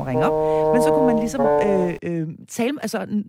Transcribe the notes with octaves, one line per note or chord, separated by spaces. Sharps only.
D#3
C#3
D3
D3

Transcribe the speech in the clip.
at ringe op. Men så kunne man ligesom øh, øh, tale, altså